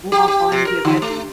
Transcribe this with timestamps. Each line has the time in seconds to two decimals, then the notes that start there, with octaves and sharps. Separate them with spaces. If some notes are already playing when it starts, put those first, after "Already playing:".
0.12 G4
0.28 G4
0.52 C3
0.67 A#4
0.85 D3
1.02 A3